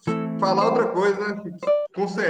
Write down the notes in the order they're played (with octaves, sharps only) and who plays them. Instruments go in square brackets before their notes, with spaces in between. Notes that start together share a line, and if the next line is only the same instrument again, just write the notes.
[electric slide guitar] E3 A3 C4 E4 [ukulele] A4
[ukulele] C5
C5
D5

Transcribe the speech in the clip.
falar outra coisa, né? Consertar.